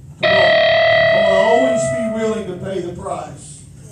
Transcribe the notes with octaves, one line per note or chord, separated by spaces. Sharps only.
D#5 E5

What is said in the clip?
Come on. I want to always be willing to pay the price